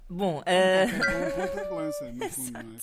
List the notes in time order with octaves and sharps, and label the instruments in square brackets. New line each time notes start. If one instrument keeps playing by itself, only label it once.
[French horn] C#5 [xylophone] F6 G6 B6
[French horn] D5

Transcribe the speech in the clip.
Bom, uh... bom ponto de lança, no fundo, não é?